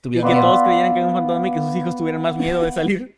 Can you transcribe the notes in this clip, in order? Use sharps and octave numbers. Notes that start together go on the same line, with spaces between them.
B3 F4 D5 E5